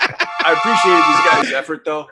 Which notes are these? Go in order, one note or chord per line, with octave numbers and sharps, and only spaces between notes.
F5 A5 C#6 D6 E6